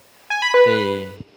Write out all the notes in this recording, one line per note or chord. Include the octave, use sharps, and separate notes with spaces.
G#5
B5
B4